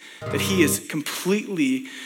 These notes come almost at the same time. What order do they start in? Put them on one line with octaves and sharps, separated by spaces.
D#3 C3 G2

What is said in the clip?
that He is completely